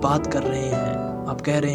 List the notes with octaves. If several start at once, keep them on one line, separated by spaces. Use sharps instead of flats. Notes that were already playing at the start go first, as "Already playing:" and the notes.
Already playing: E1 E2 D#3 A#3
E4
G4
B2 G3 B3 E5